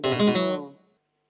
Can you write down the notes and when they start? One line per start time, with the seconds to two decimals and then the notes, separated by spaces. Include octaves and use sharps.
0.04 C3
0.12 B2
0.19 G#3
0.27 B2
0.35 F#3